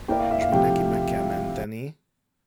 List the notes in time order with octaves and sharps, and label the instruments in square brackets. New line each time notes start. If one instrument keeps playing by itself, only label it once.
[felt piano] A#3 E4 A#4 D5 [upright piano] G5
[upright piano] F5
E5
F5
[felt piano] C3 F3 A3 E4 G4 [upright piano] G5